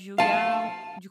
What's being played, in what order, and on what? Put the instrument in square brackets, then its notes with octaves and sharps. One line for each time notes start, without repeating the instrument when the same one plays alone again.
[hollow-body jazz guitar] F5 A5